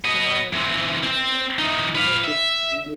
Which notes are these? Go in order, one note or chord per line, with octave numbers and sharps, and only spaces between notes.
B3 D#5
E3 C4
C4 G5
E3 D#4
B4 F5
E5